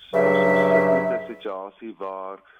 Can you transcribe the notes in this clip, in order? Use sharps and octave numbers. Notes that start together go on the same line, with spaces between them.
G2 C#3 F#3 E5